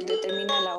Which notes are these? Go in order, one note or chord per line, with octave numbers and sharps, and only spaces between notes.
A4
C#5
C#5 C#6